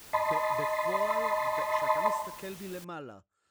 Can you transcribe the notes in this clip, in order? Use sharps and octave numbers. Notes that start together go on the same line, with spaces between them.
D#5 A5 B5 C6